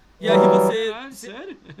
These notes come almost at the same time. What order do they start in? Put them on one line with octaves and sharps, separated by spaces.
E3 G3 F#3